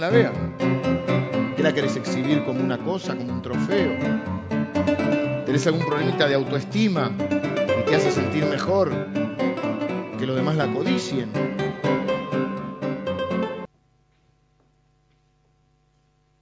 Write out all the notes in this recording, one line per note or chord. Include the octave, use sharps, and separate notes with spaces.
C3 F#3 C4
E2
C3 F#3 C4
E2 C4
C3 F#3 C4 D4
A2 C4
F#3 C4
A2 D4
F#3 C4 E4
E4
A2 D4
F#3 C4
A2
F#3 C4
F#2
D3 A3
D4
F#2 C4
D3 A3
F#2
D3 A3
F#2 D4
D4
D3 A3 E4
D4
C2
C3 G3
C2
B4
A4
C3 G3 G4
F#4
C2 E4
C3 G3
C2
C3 G3
G2 D4
D4
D3 G3 E4
D5
G2 C5
A4
D3 G4
G3
F#4
G2 E4
D3 G3
G2
D3 G3
A2 D4
F#3 B3 C4
E4
A2 D4
D4
F#3 B3 E4
A2
F#3 B3
A2 F#4
F#3 B3
D2
D3 G3 C4
D2 G4
D3 G3 C4 B4
D2 C5
D3 G3 C4
D2
D3 G3 C4
F#2 C5
C5
F#3 A3 C4 C5
A4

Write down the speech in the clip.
la vean. ¿Qué la querés exhibir como una cosa, como un trofeo? tenés algún problemita de autoestima y te hace sentir mejor que los demás la codicien.